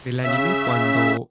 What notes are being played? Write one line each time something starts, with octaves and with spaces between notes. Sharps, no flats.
C#3 E5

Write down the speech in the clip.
del anime, cuando,